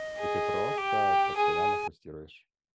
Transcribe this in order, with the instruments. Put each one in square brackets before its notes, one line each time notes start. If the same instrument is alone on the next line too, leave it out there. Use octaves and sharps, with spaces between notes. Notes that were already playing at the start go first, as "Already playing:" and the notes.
Already playing: [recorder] D#5
[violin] G#4
[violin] G4 [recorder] G5
[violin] G#4 [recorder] G#5